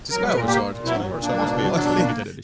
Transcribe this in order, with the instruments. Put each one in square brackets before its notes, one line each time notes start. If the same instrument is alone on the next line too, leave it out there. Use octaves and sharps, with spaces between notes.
[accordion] F#3 A#4
B4
A#2
A#4
A#3 G4
A#2
F#3 E4
A#2
A#3 D4
B2
F#3
B2
A#3